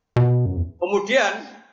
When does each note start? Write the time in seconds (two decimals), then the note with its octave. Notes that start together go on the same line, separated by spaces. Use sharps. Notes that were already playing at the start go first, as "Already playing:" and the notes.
0.16 B2
0.46 F#2
0.56 E2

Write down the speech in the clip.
Kemudian